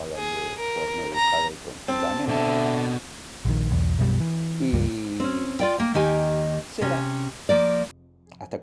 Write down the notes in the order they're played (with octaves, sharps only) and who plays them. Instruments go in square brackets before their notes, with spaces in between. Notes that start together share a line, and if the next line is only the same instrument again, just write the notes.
[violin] G#4
A#4
A#5
[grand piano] C4 [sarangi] A5
[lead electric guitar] B2 A5 [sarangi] D3 [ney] E5
[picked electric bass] A#1 D#3
B1 E2
B1 F#2 B2 G3
E3
C#2 G2 G3 A#3
[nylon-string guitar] C4 C#4
F4 D5 G5
A#3 G5
D#2 D#3 G4 G#5
C3 C#4
F3 A#3 D5